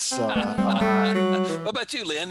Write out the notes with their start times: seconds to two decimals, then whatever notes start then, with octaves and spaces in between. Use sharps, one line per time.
0.12 C4
0.34 A3 B3
0.58 G3 C4
0.81 G3 A3
1.15 F#3
1.49 E3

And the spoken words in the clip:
So uh, all right. What about you, Lynn?